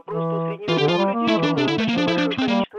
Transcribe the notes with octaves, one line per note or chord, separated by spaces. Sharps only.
E3
E3 F4
D3 G4
F3 F4
G3
A#3
A3 E4
E3
D4
E3
C3 D4
D3 E4
A3
F3 A#3
D4
E4
D4
C4
G3 A#3